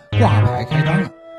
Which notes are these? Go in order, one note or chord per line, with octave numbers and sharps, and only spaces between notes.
G#2
G#2
B2
D#3
D#3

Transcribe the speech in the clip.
挂牌开张了。